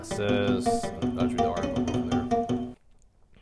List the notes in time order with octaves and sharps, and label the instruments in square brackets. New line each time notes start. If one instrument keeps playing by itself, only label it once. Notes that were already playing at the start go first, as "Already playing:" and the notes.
Already playing: [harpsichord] E4
G3
B2
B2
A#3
G3
B2
B2
A#3 G4
G3
C#4
B2
D#4
B2
B2 G4
A#3
B2